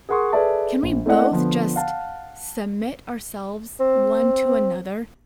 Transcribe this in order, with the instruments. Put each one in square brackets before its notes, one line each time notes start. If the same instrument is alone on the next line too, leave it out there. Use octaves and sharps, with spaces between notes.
[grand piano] G#4 A#4 F#5 C6 C#6 D#6
G#4 A4 B4 D5 E5 A5
A#1
A3 C4 E4 D5 D#5 F#5
D3 F3 B3
F5 F#5 A5
[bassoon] C4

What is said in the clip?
Can we both just submit ourselves one to another